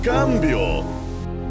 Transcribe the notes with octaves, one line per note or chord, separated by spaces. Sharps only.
C3 D#4 E4 A4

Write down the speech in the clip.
cambio.